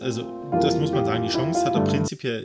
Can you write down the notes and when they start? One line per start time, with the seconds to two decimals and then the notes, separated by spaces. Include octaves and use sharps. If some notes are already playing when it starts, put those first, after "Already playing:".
Already playing: A#2 A3 C4
0.52 F2 E3 G3 A#3 F4
0.93 G4
1.13 F4
1.34 E4
1.55 F4
1.74 G2 D3 A3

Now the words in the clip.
also, das muss man sagen, die Chance hat er prinzipiell